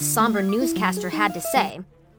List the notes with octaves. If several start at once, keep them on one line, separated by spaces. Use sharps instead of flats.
D3
A3
G#6
D6
E4
F#3
G#4
D#4
F5
E5
G3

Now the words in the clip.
somber newscaster had to say.